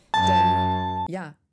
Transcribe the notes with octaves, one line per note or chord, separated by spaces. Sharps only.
F#2 A5